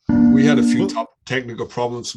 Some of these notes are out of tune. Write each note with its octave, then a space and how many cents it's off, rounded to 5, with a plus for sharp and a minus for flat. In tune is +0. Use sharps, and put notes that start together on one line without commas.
A#3 +35 D4 +0